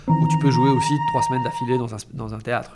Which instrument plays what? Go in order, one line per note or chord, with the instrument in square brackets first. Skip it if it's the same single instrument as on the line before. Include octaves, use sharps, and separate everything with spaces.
[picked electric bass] D#3 E3 C4 [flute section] A#5